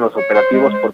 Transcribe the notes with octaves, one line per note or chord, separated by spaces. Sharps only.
C#5
C5
G#3
C5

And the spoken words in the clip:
los operativos por